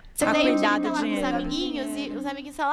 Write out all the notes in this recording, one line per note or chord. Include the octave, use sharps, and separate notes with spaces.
C4 D4 D#4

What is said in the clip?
só que daí um dia ele tá lá com os amiguinhos e os amiguinhos falam,